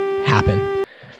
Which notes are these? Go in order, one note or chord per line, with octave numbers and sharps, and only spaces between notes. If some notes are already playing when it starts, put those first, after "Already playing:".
Already playing: G4
G4